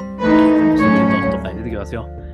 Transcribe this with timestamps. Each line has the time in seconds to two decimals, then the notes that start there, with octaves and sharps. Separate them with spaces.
0.19 E3 A3 D#4 B4
0.78 A2 F#3 A3 C#4 C#5
1.08 C#5